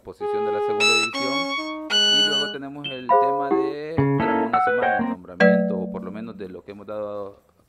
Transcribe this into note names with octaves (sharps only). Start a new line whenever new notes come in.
G#4
E6
C#4 C#6
D#4
G#3 F#6
E7 G7
G#4 C5 F5 B5
E4 G4 F#5
C#3
A#3 C#4 D#4 E4 A4
F#5 E6
B4
C5 C#5 D#5 F#5 G5
A#3 C4 A#4
F#3 A3 B4 D5